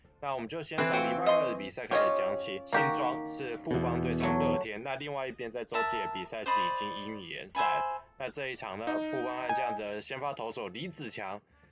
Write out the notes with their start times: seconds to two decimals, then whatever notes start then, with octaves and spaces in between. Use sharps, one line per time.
0.78 E3 C4 B4
0.92 F4 F#4 G5
1.26 D#5 C6 C#6
1.91 C#4 F4 G4 C#5 D#5
2.73 D#3 A#3 F#4 G4 A#4
3.71 E2 B2
4.20 F#3 A3
5.74 A#4 E5 A5
6.46 C5 D5 D#5 B5
7.55 C5 E5 G#5 B5
8.87 D#4
9.49 G#5